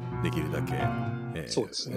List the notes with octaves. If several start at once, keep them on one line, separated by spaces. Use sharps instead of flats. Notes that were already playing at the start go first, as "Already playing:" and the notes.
Already playing: B2 F3
B2
F3
C3
F#5
A#2 F5
A#2